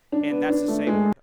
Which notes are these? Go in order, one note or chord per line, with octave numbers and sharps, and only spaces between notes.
D4
B3
D4
A3
G#3